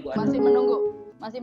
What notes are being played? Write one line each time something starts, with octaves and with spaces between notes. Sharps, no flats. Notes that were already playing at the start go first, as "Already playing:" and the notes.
G#3
C#4
G#4